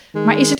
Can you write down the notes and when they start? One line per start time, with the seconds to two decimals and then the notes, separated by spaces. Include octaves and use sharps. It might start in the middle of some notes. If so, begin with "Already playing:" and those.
0.15 D#3 G#3